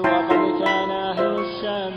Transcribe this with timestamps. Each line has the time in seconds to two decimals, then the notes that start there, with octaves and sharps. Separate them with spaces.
0.04 E4 C#5 G5 A5 A#5 C6
0.30 D#4 F4 A4 E5 A#5 C6
0.63 E5 B5
1.17 F4 C5 E5
1.38 C#6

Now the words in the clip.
وقد كان أهل الشام